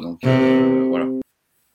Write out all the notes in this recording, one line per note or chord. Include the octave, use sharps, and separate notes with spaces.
C3